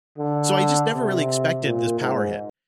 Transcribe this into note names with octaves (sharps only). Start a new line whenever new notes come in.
D3
C3
A#2
G#2